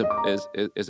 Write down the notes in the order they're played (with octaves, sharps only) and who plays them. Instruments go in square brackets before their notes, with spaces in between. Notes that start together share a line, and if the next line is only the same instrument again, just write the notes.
[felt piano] D#5
D6
A#5
D5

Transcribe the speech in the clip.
a, is, is